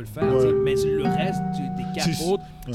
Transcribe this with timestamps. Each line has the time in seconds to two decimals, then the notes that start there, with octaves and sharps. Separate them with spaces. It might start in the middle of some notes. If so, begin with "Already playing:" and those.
0.22 D2 A#2 G#3 G4
1.05 D#3 F#3 A#3 F#5